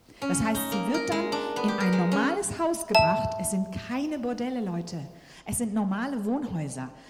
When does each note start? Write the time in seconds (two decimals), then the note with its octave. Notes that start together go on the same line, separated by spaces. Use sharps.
0.22 C#4
0.55 D#4
0.72 A#3
0.94 A#4
1.12 G#3
1.32 D4
1.56 B3
1.68 G4
1.80 A#4
1.93 G#3
2.11 C#4
2.95 E5 A5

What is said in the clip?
Das heißt, sie wird dann in ein normales Haus gebracht. Es sind keine Bordelle, Leute. Es sind normale Wohnhäuser.